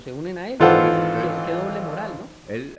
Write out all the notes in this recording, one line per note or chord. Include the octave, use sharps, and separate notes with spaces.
G#1 E3 F4 A4 C5 F#5